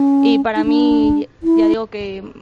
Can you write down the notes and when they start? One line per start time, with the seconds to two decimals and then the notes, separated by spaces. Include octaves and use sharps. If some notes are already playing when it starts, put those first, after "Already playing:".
Already playing: C#4
0.56 D#4
0.65 D4
1.43 E4